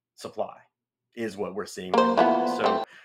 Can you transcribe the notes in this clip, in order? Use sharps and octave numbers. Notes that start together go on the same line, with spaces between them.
A#3 C5
E3 F3 B3
A3 C4